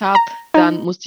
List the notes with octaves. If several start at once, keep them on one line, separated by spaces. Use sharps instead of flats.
A#5
D#4